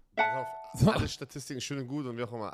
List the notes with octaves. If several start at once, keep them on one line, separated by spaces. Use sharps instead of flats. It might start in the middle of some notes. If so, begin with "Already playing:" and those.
E5 F#5 A5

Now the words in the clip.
pass auf, So. alle Statistiken schön und gut und wie auch immer.